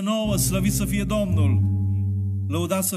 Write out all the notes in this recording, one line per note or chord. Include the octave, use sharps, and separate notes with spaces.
A#1 C3
G2 G#3